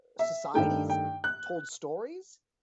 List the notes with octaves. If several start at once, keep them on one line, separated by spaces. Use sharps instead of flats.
E5
G2 D#3 A3 G5
G5
F#6